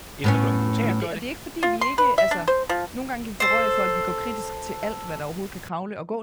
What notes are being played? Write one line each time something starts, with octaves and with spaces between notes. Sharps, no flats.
A2 B3 C#4
F4
C6
B4
E5
D4
C5
F3
A4 C5